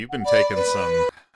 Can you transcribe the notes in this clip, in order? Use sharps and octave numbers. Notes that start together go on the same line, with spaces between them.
F#5
D5 B5
B4